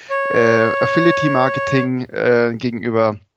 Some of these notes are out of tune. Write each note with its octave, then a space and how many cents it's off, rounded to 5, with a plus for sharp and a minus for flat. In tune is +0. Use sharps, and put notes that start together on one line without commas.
C#5 -5